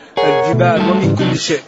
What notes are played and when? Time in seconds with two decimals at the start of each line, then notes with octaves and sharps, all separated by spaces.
0.17 G#4 A#4 C#5 F#5
0.53 B2 A3
0.77 F#3 G3 A5
1.03 G#2 C#3 E3 G3
1.19 C3 F#3 D4 D#4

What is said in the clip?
الجبال ومن كل شيء.